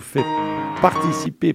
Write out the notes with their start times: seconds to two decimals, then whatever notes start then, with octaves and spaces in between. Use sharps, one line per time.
0.18 D#3 A#5
0.37 G#2
0.57 C#3
0.76 F#2
0.95 D#3 C#6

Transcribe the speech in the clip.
fait participer,